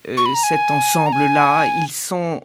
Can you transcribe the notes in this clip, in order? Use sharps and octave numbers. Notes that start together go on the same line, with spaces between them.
C#6
B5
A#5
G#5
A#5
G#5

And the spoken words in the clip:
cet ensemble-là, ils sont